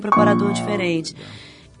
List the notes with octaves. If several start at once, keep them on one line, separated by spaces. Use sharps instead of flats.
A#1 C#6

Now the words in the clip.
preparador diferente.